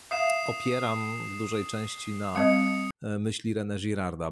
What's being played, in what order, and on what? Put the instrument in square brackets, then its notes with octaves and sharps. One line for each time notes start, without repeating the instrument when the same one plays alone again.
[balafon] E5 F5 [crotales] D#6 C7 E7
[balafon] G3 C4 D#5 [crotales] D#6 C#7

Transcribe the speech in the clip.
Opieram w dużej części na e, myśli René Girarda.